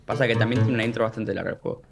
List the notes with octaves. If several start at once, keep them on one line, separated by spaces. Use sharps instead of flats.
D3
A#2
A2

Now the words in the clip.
Pasa que también tiene una intro bastante larga el juego.